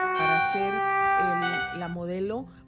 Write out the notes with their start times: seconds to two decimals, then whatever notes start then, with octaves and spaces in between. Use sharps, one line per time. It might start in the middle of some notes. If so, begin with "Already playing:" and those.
Already playing: F#4
0.16 G5
0.58 G4
1.42 F#5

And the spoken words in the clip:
para ser el, la modelo